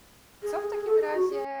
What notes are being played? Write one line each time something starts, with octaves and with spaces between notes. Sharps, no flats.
G#4
G#4
A4
G#4
F#4
G#4